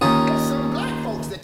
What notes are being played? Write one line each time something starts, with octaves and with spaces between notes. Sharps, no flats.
D#2 C#4 D#4 F4 D#6